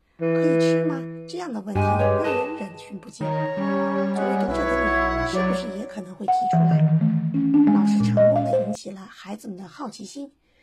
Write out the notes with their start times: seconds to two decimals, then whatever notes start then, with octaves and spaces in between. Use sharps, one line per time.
0.21 E3
1.75 G2 G#3 G4 G#5
1.99 B4 C#5 D#5
2.24 G#4 A#4 B4 D#5 A5
3.21 D#3 C#5 A#5
3.57 G3 C#4
4.15 G#3 F#5
4.48 B1 E4 B4 C#5
4.85 F#5
5.33 F#3 C#5 D5
6.28 F#5
6.53 E3
6.71 D#3
7.01 A3
7.34 C#4
7.54 D4
7.67 G#3
8.00 A#2
8.17 D#5
8.36 F5
8.53 C5